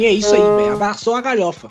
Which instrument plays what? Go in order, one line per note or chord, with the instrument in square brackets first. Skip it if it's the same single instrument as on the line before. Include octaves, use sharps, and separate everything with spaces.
[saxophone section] G#3